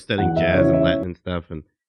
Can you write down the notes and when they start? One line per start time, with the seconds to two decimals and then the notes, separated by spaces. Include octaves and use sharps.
0.18 E2 F#5
0.36 E5
0.54 C#3 E3 C#5
0.73 E5